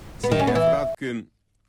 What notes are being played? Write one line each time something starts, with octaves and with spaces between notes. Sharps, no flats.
B3
D#3
C#4
B3
E3